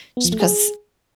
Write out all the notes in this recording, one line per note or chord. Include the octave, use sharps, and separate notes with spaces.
B3
F3
A3
G#4